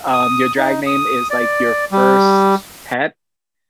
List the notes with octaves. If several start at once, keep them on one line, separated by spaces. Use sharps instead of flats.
D#6
D#4
D#6
D5
G3